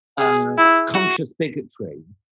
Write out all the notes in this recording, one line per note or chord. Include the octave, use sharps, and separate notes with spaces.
G#4
E4
F#4